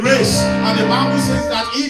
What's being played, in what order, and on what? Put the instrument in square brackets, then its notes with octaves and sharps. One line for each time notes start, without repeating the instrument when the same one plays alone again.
[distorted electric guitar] C2
[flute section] D4 A#4 D5
A#4 D6